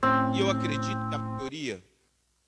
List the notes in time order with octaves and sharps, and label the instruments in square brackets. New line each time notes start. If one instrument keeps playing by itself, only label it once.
[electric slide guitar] A2 C#4 [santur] C4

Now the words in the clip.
e eu acredito que a maioria,